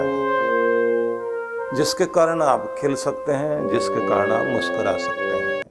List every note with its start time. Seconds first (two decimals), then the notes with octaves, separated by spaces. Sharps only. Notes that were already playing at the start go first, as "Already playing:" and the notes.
Already playing: C#3 C5
0.40 A#2
1.19 A#4
1.59 C5
1.99 C5
3.57 G2 C#5
3.97 G2
4.36 F2
5.16 G2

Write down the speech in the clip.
है? जिसके कारण आप खिल सकते हैं, जिसके कारण आप मुस्करा सकते हैं,